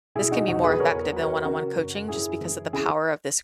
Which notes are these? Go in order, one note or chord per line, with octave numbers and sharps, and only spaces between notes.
B2 E4 G#4
D#4 F#4
E2 D#4 F#4
G#4 B4
E2 A#4 C#5
F#3 B4
A#4 C#5
C#3 F#4 A#4
F#2
F#2 E4 G#4
E3
C#3 E4 G#4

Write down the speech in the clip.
this can be more effective than one-on-one coaching just because of the power of this